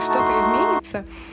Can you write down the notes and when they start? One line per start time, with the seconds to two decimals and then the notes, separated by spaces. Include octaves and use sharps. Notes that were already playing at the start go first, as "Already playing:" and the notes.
Already playing: A3 D#4 F#4
0.10 A5
0.19 C6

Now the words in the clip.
что-то изменится.